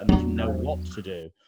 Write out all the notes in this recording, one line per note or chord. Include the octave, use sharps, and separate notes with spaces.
E2 F#3 B3 D4